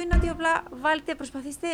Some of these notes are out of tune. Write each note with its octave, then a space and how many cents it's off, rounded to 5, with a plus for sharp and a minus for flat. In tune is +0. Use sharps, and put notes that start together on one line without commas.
B3 +0 F4 +0